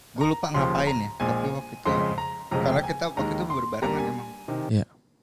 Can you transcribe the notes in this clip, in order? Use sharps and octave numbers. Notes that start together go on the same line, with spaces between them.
A#5
D#2 C#3 F3 C6
A#5
A#1 A#2 G#3 G#5
F2 C#3 G#3 C6
A#5
F1 F2 C#3 G#3 A#5
G5
G#5
D#2 D#3 G#3 A#5
C6
G2 G3 A#3 A#5
G#5
C3 D#3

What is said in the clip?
Gue lupa ngapain ya, tapi waktu itu heeh. karena kita waktu itu berbarengan emang Iya.